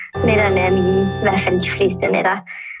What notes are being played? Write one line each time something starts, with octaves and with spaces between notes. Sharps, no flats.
C2 F#2 G4 A5